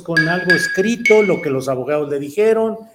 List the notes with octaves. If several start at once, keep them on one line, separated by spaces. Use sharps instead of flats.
G#6
G#6
C#7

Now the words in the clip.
con algo escrito, lo que los abogados le dijeron